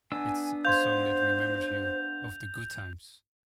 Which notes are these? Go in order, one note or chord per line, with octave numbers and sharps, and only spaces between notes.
B3 D4 G#5 E6
C5 F5 C6 G6 G#6 F7